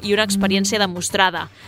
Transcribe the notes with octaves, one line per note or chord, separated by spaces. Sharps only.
G3